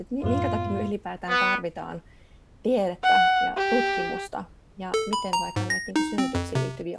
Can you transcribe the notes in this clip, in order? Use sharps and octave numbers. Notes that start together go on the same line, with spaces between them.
F#2 A2 B3 F4
B3
F#5
G4
A4
B5
A#5
G#2
A#6
D#4
C4
F2
C3